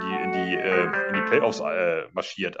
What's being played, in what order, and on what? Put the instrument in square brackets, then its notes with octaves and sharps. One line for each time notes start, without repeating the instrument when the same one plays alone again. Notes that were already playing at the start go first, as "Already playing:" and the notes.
Already playing: [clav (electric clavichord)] A3
[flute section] F#4
D#5
F#4
[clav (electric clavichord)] G#3 [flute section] C5
[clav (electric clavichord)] G3 [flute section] C5
[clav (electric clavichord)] A3 [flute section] C5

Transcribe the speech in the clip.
die, in die, äh, in die Playoffs äh, marschiert.